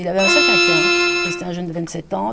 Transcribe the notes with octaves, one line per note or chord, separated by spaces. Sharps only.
F4 E6